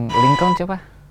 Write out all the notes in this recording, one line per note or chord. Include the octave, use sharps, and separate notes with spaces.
B5